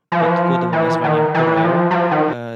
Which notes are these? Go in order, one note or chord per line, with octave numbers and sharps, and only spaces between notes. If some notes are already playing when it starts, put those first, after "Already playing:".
F3
E3
F3
E3
D#3
E3
E3
F3
F#3
F3
D#3